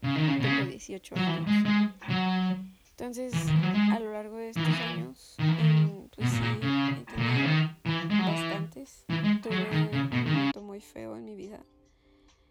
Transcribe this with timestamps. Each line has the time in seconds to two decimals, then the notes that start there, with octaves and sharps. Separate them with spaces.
0.03 C#3
0.16 D#3
0.28 C#3
0.40 B2
0.44 C#3
1.16 F#3
1.27 E3
1.47 G#3
1.65 G#3
2.09 F#3
3.33 E3
3.47 D#3
3.56 E3
3.61 F#3
3.74 G#3
4.57 E3
4.64 D#3
4.70 E3
5.39 D#3
5.49 E3
5.59 D#3
6.21 B2
6.31 A#2
6.42 A#2
6.62 C#3
7.18 A#2
7.27 B2
7.36 C#3
7.45 D#3
7.86 E3
8.10 G#3
8.19 F#3
8.27 E3
9.10 E3
9.24 G#3
9.51 F#3
9.72 D#3
9.92 C#3
10.12 B2
10.26 D#3
10.34 C#3